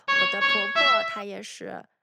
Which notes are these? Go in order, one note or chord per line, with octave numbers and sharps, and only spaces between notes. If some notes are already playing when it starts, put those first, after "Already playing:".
C#5
C#5
E5